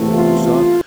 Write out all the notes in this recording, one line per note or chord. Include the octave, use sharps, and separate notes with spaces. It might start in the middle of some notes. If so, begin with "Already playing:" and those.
Already playing: E2 C3 E3 A3
F4
F4